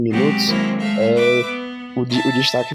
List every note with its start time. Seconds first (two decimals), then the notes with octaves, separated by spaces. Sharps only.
0.10 B2 F#3 G#3 C4 F#4 G4
0.45 D#3 F#3 G#3 A#3 C4 E4
0.80 G#3 A3 E5 F5
1.15 B4 E5 D6
1.46 B3
2.09 E5 A5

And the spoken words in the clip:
minutos, é, o, o destaque